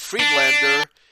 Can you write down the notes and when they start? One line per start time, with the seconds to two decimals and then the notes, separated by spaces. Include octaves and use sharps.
0.20 D4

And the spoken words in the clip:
Friedlander